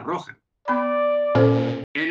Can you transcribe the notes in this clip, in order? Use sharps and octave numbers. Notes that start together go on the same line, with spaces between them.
B3 D5 B5
A#2 C#4 A4 C5